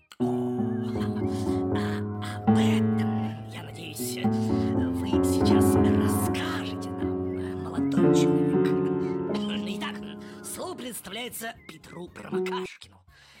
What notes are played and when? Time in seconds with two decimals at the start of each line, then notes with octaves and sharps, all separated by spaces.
0.20 B2
0.58 A2
0.95 G#2
1.21 F#2
1.46 F#2
1.71 G#2
2.47 A2
3.99 B2
4.24 A2
4.49 F#2
4.75 F2
5.13 F#2
5.41 G#2
5.50 F#2
5.76 G#2
6.26 F#2
7.02 F#2
7.77 C#3
7.97 F3
8.03 D3
8.53 F#3
9.29 G#3
12.32 F#3